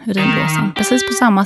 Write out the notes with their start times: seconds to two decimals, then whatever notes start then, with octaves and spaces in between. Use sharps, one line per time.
0.18 D#3
0.77 G4